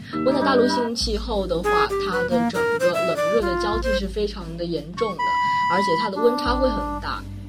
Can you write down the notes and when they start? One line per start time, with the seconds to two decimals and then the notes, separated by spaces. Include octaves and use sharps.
0.13 D#2 E5
0.28 D#4 D5
0.41 G2 D4 D#4
0.70 D#4
1.64 G#4
1.90 G4
2.12 B4
2.30 A#3
2.54 A#4
2.80 C5
2.94 E5
3.16 D5
3.41 F4
3.83 C5
4.97 C#6
5.19 B5
6.16 D4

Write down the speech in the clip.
温带大陆性气候的话，它的整个冷热的交替是非常的严重的，而且它的温差会很大。